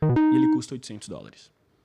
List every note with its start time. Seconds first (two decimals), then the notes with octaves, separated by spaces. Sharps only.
0.02 D#3
0.09 B2
0.16 D#4